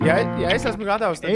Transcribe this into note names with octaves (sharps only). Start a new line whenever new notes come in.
A#2 F3